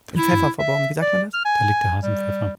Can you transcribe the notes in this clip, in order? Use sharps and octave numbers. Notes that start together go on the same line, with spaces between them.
E4
E5
D5
F6
G#5
G3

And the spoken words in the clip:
Im Pfeffer verborgen, wie sagt man das? Da liegt der Hase im Pfeffer.